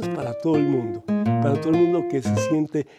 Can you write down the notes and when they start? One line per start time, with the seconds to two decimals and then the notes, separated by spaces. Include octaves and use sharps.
0.02 F3
0.22 D5
0.54 F4
1.08 G#3
1.26 A#2
1.55 D#3
1.73 F4
2.25 G#2
2.37 C5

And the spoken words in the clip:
es para todo el mundo, para todo el mundo que se siente